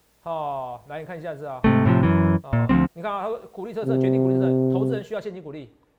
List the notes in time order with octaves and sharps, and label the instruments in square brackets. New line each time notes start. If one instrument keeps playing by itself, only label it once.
[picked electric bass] G#2 C3 A3
A2 C3 D#3 F3
F#2 E3
A#2
D2 F3 G3 C4
[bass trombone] C3